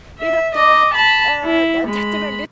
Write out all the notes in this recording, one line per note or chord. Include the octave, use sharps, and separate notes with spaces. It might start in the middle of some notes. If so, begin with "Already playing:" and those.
E5
D#5 D6
A5 B5
E4
G#3 B5